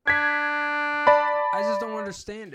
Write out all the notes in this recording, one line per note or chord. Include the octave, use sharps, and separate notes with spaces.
D4 G#6 B6
D5 A5 B5